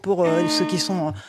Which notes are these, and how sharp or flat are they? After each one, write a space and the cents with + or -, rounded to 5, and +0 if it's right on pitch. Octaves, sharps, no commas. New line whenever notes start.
A3 +0 D#4 -30